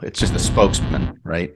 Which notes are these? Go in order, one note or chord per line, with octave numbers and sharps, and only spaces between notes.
D#1 G#1 F#2 B2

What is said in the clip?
It's just a spokesman, right?